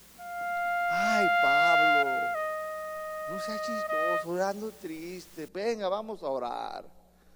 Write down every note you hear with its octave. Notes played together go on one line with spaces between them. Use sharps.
F5
F5
D#5
D#5